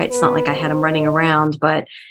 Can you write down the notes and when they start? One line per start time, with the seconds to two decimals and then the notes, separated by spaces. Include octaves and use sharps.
0.10 B3 B4
0.46 D#2 D#3 F#3 C4 C5
0.82 D#4 D#5